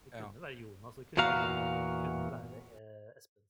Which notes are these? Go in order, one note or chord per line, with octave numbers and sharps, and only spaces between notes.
E2 A#2 F#4 F5 A#5